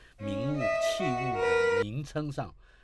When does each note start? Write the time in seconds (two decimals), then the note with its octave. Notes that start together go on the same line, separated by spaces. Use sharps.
0.20 C#4
0.57 D#5 E5
1.00 F#4
1.36 A#4 B4